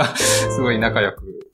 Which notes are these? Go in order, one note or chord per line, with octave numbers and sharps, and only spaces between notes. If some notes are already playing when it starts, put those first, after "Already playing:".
A2 C5
F#3
A2